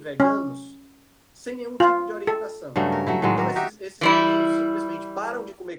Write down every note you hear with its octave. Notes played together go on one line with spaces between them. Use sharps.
C#4
F4
A4
G2 C#3 F#3 A3
A#4
F#3 A3 E4
A2 D#3 F#3 G#3
F#3 A#4
D#4 F#4 G4 E5
E3 G3 E4